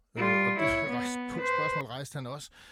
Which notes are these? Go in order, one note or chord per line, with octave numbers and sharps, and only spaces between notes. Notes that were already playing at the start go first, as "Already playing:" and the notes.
G3 F4
E4 C#5
B3
B4 C5